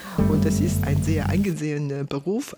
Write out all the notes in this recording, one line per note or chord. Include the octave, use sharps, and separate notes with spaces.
G1 F#2 G3 A3